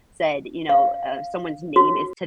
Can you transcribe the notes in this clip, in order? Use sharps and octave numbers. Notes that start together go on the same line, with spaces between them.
F5
F#4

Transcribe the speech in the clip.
said, you know, uh, someone's name is to